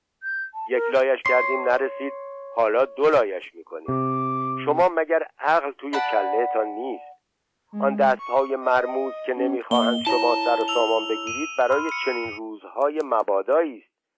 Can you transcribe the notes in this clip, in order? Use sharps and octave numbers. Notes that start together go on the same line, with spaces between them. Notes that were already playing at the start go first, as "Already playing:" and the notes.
G6
A5
A#4
C#5 C6
C3 D6
D5 F#5 A5 B5
G#3
C#6
D#5
C#4
A#3 D#5 G7
E4 C#5 A5 A#5
E6 F7
D#7
B5 C6 F6
C#7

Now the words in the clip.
یک لایش کردیم نرسید. حالا دو لایش می‌کنیم. شما مگر عقل توی کلهتان نیست؟ آن دستهای مرموز که نمی‌خواهند شما سر و سامان بگیرید برای چنین روزهای مبادایی است.